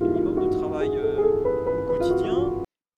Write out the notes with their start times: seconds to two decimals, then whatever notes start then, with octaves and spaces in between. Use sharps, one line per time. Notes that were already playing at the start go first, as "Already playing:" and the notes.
Already playing: G#2 E3 G3 A#3 E4 F4
0.15 F4
0.37 F#4
0.81 G#4
1.02 A4
1.18 G#4
1.23 A4
1.45 B4
1.66 B4
1.89 B4
2.00 F4
2.10 F#4
2.24 F#4
2.32 F4